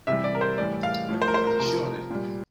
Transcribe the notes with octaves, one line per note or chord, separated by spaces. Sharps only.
C3 E3 G3 E5
D5
A#4
C5
A2 E3 G3 D5
F5
A2 F3
C5
A#4
C5
A#4
C3 F3 A#4
A#2 G3